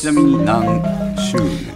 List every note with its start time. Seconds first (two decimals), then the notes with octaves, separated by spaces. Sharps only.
0.17 E3 E4
0.34 E3
0.39 D5
0.51 G3
0.62 F5
0.68 E3
0.84 G3 E5
1.01 G3
1.18 G3
1.34 E3